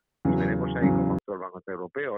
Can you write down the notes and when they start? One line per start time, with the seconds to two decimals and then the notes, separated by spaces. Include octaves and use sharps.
0.25 E2 C#3 F#3 C#4
0.81 E2 C#3 F#3 C#4